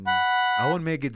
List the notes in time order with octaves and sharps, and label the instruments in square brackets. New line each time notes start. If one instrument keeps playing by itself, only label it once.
[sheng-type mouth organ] F#5 B5